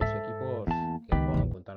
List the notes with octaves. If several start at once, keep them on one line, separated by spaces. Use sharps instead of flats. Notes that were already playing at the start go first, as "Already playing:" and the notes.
G#2 A4 E5
E2 A#3 A5
C#2 D#3 B3 G4 B4
A#1 E2